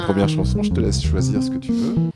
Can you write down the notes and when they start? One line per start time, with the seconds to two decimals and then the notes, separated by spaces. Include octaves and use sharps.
0.23 D#3
0.43 B1
0.55 G#3
0.71 F2
0.84 C2
1.04 D#2
1.19 C3
1.36 C4
1.69 A#3
1.97 E3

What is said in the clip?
première chanson, je te laisse choisir ce que tu veux.